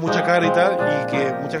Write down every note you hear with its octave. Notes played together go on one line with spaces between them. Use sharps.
F3 G#3 D#4 G4
F3 G#3 C4
A#2 G#3 D4
F3 A#3 D#4 G4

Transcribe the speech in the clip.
mucha No. cara y tal, y que mucha